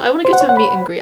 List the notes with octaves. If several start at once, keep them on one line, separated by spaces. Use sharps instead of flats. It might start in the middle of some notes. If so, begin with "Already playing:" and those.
C5
F#5
C#5
F#5
B5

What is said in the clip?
I want to go to a meet and greet.